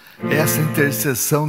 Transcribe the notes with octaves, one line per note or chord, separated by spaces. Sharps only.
A#2 F3 A3